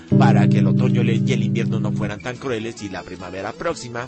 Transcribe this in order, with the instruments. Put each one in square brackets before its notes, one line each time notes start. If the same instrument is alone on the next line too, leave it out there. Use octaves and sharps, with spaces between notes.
[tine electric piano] A#2 C#3 G3 D#4